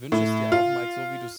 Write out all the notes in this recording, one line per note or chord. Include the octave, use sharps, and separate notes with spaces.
A2
F4